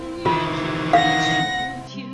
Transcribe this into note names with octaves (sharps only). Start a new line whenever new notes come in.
D#3 E3 F4
F5 F#5 A#6